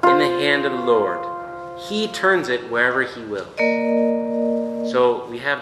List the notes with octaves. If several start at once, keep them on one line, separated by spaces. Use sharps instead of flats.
F4 C5
A#3 A#4 D5 D#5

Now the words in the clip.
in the hand of the Lord. He turns it wherever he wills. So we have